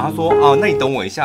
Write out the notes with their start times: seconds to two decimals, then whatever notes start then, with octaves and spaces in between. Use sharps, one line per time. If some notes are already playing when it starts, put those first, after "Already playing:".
Already playing: G#2 E3
0.31 G#4